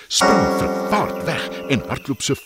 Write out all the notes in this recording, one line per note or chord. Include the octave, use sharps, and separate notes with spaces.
F2 G3 C#4 F#4 A#5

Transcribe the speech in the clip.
spring vervaard weg en hardloop so